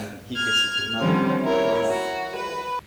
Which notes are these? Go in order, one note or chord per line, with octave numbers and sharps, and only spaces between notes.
F6 G#6
D3 D#3 F3 G3 C4 C#4
E4 A#4 C#5
F#4
B4